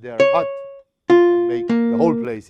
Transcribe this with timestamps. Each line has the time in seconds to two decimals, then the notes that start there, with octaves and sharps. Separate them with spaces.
0.20 C#5
1.10 F4
1.69 A#3